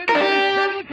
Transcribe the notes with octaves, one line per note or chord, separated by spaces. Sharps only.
A#4
D4
G4